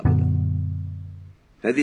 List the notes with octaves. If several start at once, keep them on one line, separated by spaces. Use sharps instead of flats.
F#2 A#2 D3 B3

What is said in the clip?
أبدا. هذه